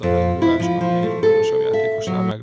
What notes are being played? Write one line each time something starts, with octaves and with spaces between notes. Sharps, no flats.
F2
E4
F3
F3
A3
A4
E5
F#3